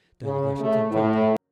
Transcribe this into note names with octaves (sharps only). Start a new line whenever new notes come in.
C#3
A3
A2